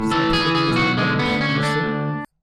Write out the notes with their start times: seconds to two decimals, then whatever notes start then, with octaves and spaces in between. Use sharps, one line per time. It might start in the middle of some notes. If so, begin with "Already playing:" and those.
Already playing: A2
0.11 E3 A4
0.33 G#4
0.40 E3
0.55 G#4
0.69 B1
0.76 F#4
0.97 D3 G#3
1.19 B3
1.26 D2
1.41 C#4
1.55 D3
1.63 D4
1.84 D2